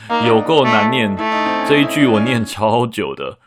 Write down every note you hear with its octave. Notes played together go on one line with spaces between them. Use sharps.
A#3 D#4
D4
D#4
A3
A3 E4
D#4
C4
C#4
D#4
E4
D#4
D4
C#4
C#4